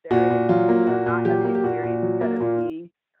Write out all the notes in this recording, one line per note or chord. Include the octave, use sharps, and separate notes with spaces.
A#2 F#4
A#2
F#3 F4
A#3
A#2 F#4
A#2
F#3 G4
A#3
G4
A#2 F#4
A#2
F#3
A#3
A#2 F4